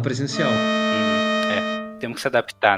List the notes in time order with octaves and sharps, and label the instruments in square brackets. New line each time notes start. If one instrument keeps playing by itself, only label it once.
[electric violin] A3 D#5